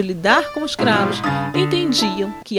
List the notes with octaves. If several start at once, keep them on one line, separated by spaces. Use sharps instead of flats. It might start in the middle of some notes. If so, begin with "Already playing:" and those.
D5
G#2 B2 E4
F3 G3
G2 C#3 D#6 A6
D3
E4 A5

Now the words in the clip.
lidar com escravos, entendiam que